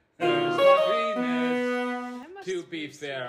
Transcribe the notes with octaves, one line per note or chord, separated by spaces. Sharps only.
B2 D#3 F4
C#5
D#5
B3